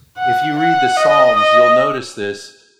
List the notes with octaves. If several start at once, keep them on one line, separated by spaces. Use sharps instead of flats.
F#5
F#5
D#5
D#5